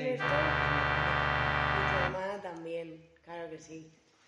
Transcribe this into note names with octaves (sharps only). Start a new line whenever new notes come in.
D2 B2 G4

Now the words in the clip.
Ernesto? Y mi hermana también. Y tu hermana también, claro que sí.